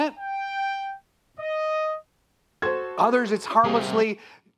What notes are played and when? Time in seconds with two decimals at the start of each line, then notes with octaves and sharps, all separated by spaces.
0.20 G5
1.40 D#5
2.62 F#4 A4 C5 C6 G#6
3.64 C3 G3 A#3 G#4 F5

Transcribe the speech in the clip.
it? Others, it's harmlessly